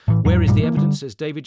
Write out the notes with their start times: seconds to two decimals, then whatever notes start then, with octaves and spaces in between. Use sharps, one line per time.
0.08 A2 E3
0.25 E2 G#2 F#3
0.47 A#1 G2 A#2 G3
0.59 E3 A#3
0.77 D3 G3